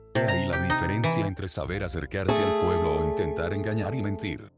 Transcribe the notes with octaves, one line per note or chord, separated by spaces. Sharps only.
C3
A#5
G4
D#4
E3
A3 G#4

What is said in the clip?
He ahí la diferencia entre saber acercarse al pueblo o intentar engañar y mentir.